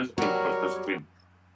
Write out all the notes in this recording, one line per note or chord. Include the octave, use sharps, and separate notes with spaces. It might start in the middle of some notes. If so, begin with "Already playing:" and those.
F#3 G3 F#4 A#4 C#5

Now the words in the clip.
es el tiempo para estar sufriendo.